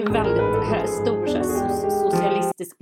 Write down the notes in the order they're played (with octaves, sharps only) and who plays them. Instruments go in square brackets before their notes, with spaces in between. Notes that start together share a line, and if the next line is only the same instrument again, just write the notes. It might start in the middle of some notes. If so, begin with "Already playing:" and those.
Already playing: [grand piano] G#3
A1 G#4
A#4
G#2 B4
A4
F3 G#4
G#2
E2 D4
F#4
G#4
G#3 G4
G#3 G4
F3